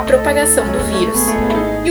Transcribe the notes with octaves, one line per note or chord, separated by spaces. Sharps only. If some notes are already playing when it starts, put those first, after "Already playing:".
Already playing: A3 D#5
A4
A4
C#4
F#3
G#3 D#5
A3 C#6
B3 G#4
A3
D#5
B3
E4
D#4 G#4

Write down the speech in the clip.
propagação do vírus. E